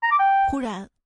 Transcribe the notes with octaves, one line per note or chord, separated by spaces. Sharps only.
A#5
D6
G5